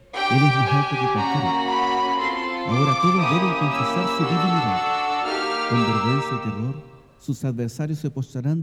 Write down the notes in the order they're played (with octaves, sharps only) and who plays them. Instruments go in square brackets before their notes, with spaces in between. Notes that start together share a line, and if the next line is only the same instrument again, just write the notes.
[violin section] D4 G4 G5
G#5
A#3 C#4 F#4 A#5
B5
C4 F4 A4 C6
D6
A#3 C#4 E4 G4 D#6
E6
D4 F#4 A4
E6
A#3 D#4 G4 F6
E6